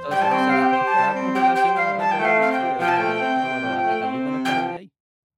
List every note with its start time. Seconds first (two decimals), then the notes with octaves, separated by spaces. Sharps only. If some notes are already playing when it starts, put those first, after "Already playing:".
Already playing: C5
0.10 G3 G5
0.21 A5
0.30 C4 G5
0.49 G4 F5
0.59 G5
0.72 C5
0.86 A5
0.93 G3
1.13 C4
1.34 G4 G5
1.55 C5 G5
1.75 G3 F5
1.96 F3 A5
2.11 G5
2.17 A3
2.24 F5
2.38 C4 F5
2.52 G5
2.58 C3
2.79 F3 G5
2.88 A5
2.96 A3 G5
3.20 C4
3.41 C3
3.62 F3
3.83 A3
4.03 C4
4.24 C3
4.44 F3 G5